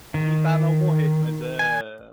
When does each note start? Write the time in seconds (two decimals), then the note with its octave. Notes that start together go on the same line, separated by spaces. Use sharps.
0.14 D#3
1.59 G#5